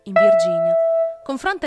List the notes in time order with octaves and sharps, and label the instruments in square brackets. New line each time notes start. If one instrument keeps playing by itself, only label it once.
[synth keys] E5